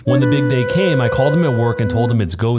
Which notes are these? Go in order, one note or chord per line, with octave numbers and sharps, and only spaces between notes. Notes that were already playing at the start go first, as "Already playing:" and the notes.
D4 C#5
B4
C5
B3